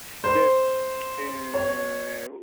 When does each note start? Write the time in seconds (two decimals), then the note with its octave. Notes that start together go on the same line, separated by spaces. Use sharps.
0.24 C5
1.54 C#5